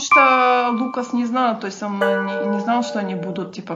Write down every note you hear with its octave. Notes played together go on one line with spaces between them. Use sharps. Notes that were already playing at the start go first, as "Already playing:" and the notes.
C6 D6 D7
A#4 D5 G#5 B5 F#6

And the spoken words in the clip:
что Лукас не знал, то есть он не, не знал, что они будут, типа,